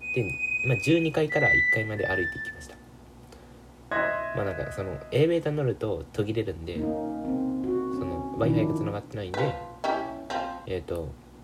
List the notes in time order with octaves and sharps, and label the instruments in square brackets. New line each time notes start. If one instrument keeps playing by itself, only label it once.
[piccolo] D#7
B6
A6
[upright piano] D#5 E5 C6 F#6 G#6 A#6
[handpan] A#3 C#4 D#4
C4
F#4
C#4
D#3 F3 D4 E4
[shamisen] F3 B4
C#4 E4 G4
F3 C4